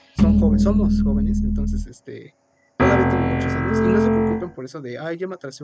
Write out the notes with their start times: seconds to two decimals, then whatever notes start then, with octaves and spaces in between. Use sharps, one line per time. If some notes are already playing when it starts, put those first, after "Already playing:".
0.19 D#1 G#3
2.80 F1 B2
3.70 A3